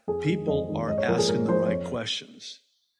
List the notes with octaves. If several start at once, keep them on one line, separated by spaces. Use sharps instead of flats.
F2 G#4
D#3 G#3
F2 D#5
D#3 G#3
G#2 D#5
C#5
F3 A#3 A#4
G#4
G#2 A#4
F3 A#3 C5
F2 C#5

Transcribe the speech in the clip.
people are asking the right questions.